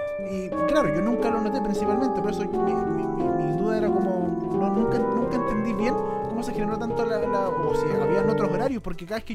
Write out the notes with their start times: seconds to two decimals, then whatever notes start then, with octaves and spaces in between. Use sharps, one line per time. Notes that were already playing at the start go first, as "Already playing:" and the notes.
Already playing: D5
0.19 G3
0.52 D#4 C#5
0.60 D5
0.69 C#5
0.86 G3 D5
1.12 A4
1.18 C4 G#4
1.52 G3
1.75 G#4
1.86 C4 G4
2.20 F3
2.53 A3 F#4
2.60 G4
2.67 F#4
2.87 E4
3.20 C4 F4
3.54 F3
3.82 F4
3.87 A3 F#4
4.21 E4
4.44 F#4
4.54 G3 G4
4.77 A#4
4.88 C3
4.99 B4
5.22 E3 C5
5.34 C#5
5.47 C5
5.55 C3
5.79 G#4
5.88 G3 A4
6.22 C3
6.55 E3 G#4
6.90 C3 A#4
7.22 B3 B4
7.45 B4
7.57 D3
7.63 A4
7.68 A#4
7.91 G3 A4
8.04 A#4
8.18 A4
8.24 D3